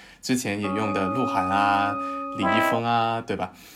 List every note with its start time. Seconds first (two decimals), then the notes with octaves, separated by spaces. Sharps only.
0.64 C#4 D#6
2.42 C4 E4 D#5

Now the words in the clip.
之前也用的鹿晗啊、李易峰啊，对吧？